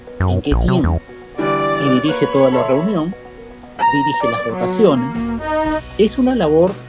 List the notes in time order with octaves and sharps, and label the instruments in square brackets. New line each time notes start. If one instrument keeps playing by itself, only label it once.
[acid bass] F#2
A#1
C3
E2
[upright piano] D3 E3 G3 [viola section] D5
[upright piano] A#3 A#4 B4 [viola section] C#5 B5
[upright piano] A4 E5 C6
[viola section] A#5
D5
F#3
A#3
D#4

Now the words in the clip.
en qué tiempo, y dirige toda la reunión, dirige las votaciones. Es una labor